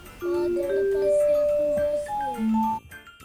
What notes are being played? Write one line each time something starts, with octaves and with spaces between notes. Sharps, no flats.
F4
C#5
G4
D5
G#5
A3
A5